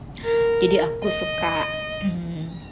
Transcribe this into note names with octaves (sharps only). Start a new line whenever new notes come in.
A#4
D#5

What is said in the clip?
Jadi aku suka hmm,